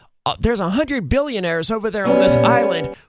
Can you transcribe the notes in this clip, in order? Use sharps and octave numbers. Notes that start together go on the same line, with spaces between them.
G3 B3 C#4